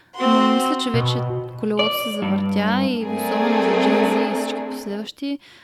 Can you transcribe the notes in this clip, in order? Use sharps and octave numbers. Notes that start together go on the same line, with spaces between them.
C4 F#4 C6
B2
D5
G2
A3 C4 D4 G#4 A#4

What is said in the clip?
Но мисля, че вече колелото се завъртя и особено за Z и всички последващи,